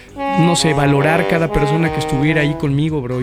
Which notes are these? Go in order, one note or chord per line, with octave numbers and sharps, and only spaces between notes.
C#4
C#3
G2
G#3
D#3
E3